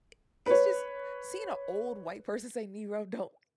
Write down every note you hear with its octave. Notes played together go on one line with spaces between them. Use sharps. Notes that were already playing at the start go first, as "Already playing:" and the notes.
B4 C#5